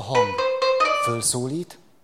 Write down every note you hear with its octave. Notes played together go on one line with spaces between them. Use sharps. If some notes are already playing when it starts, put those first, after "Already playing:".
B4
C5
C5
D#5
D5